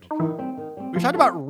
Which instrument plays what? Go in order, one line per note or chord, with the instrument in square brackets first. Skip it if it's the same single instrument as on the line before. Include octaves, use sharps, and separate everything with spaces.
[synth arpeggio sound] D#4
[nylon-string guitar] D#3 [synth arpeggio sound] E3 E4
[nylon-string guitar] G3 C4
D#3
G3 C4
[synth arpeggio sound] F3 F4 [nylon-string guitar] A3
[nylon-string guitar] C4 F4 A4